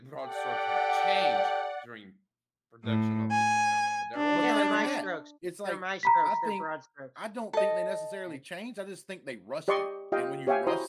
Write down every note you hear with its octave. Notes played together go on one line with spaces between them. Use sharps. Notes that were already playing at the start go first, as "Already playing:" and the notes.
G4 A4 D5 F#5 G5
A2
G#5
D4
A#5 B5 B6
A4 D#5
G4 D5 D#5 C6 C#6
F4 G4 D#5 F5 G5
G4 C#5 E5 F5 G5 G#5
E4 F#4 C5 A#5 C6 D#6